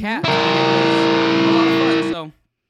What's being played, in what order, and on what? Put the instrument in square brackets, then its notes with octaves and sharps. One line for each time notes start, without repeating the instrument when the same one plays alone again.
[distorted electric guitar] E4 A#4